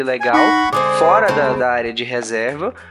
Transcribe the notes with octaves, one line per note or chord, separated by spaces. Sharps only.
G#5
D#4 F#5 B5 C#6 A#6
D3 G#3 C4 G#4 D6
B5
C#3 G#3 A3 C4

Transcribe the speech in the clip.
ilegal fora da, da, área de reserva,